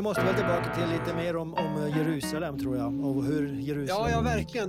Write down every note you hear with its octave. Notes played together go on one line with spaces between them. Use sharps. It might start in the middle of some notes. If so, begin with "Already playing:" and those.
A#1 B2 A4 E5 F6
G3 C#5 E5 A#5
D#3 B3 C4 D4 D#4
F#3 D#4
C#4
D#2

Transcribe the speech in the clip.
måste väl tillbaka till Precis. lite mer om, om Jerusalem tror jag. Och hur Jerusalem... Ja, ja, verkligen.